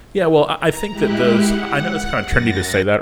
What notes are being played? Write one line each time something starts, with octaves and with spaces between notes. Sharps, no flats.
A#5
G#3 E4 G4 F#6
F#5
F#2 A6 A#6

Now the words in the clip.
Yeah, well, I think that those, I know it's kind of trendy to say that